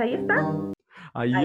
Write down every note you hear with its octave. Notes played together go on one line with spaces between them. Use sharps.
G2 C3
D#3